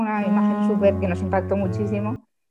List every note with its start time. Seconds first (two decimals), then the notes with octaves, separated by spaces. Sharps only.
0.19 G#3
0.81 F#2
1.60 A2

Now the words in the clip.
una imagen súper que nos impactó muchísimo.